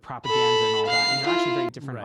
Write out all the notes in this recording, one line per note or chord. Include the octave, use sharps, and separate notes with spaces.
A4 B5
F5 C7
E4 F4